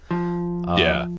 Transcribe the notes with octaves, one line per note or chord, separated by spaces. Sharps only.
F3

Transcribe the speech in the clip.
Uh, yeah.